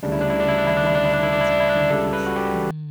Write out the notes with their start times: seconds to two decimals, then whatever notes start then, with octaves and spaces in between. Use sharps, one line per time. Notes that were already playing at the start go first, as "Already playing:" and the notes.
0.03 D2 C#3 G3 D4
0.12 E4
0.21 D4
0.30 E4
0.40 D4
0.48 E4
0.58 D4
0.67 E4
0.77 D4
0.86 E4
0.95 D4
1.05 E4
1.14 D4
1.23 E4
1.33 D4
1.41 E4
1.51 D4
1.60 E4
1.69 D4
1.90 C#2 C#3 G3 A4
2.13 B4
2.26 F#4
2.36 G4